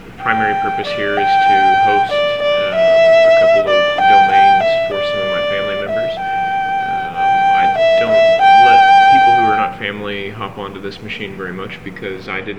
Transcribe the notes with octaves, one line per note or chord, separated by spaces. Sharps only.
G5
D5
G5
D5
D5
E5
D5
G5
G5
E5
D5
E5
G5
G5
E5
E5
G5